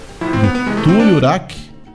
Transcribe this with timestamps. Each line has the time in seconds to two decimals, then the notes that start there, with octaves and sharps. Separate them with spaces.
0.21 A2 F3 E4
0.33 C4
0.44 B3
0.55 B3
0.66 C3 E3 G#3
0.77 A3
0.89 C4
1.00 D4